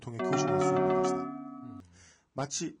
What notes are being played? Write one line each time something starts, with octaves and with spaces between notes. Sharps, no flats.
F#3 B3
D3 D4
D3 F#3 D4
C#4
B3
B3
C#4